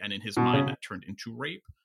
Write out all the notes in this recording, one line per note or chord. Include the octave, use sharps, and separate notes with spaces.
B2
C#3